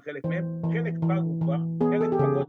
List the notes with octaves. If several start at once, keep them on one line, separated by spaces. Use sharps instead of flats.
E3 C5
E3
E3
E3
B3 G#4
A4
G4
C#3 G#4